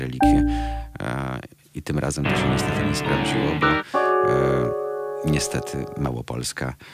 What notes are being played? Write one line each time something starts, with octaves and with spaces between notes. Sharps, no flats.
A1 D4 G5
C2 G#2 D3 F#3
A2 C#4 A#5
D#3 G3 A#4 D6 E6 F#6
F#4 G#4 C#5 D5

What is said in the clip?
relikwie. I tym razem to się niestety nie sprawdziło, bo niestety Małopolska,